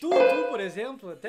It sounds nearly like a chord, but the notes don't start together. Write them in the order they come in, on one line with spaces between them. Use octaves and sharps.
F5 C5 B4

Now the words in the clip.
Tu, tu, por exemplo, até.